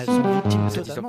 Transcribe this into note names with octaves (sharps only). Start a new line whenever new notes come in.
B3
G3
G#2